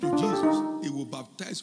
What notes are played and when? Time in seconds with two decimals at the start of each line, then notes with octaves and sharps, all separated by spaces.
0.03 F4
0.13 D4
0.23 A4
0.33 G4
0.43 D#4